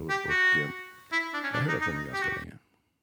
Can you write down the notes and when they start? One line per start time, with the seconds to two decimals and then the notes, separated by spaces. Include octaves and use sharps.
0.09 G4
0.30 F#4
1.12 E4
1.34 D4
1.44 C#4
1.54 D4
1.68 D#4
1.81 D#4
2.14 G4
2.22 F#4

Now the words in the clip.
Och, och det höll jag på med ganska länge.